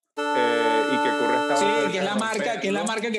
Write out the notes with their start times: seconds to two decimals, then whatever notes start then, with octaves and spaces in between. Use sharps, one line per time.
0.17 D4 A4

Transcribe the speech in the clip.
eh, y que Curry estaba sí que es la marca que es la marca que